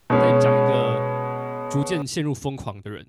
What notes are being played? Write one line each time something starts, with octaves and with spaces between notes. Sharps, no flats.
B2 G#3 C#4